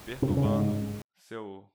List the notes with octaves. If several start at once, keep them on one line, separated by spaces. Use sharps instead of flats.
C3
G2
C#3
G#2